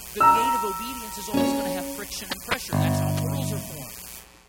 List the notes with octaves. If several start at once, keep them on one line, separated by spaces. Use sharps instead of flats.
A#5 E6
C#4 C#5
G1